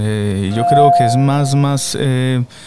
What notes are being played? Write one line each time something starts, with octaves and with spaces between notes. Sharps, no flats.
D#2 F3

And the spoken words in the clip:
Eh, yo creo que es más, más eh,